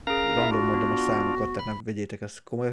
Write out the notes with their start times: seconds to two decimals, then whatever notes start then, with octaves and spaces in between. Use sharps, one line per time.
0.07 C#4 G#4 A#4 F5 A#5
0.38 E4 E5
0.51 D4 F4 F#4
0.74 B3
1.59 B5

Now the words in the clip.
random mondom a számokat, tehát nem vegyétek ezt komolyan.